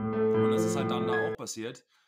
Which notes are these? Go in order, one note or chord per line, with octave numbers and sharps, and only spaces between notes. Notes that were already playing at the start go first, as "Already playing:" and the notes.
Already playing: A2
A3
A2
F3
A2
A3
G#6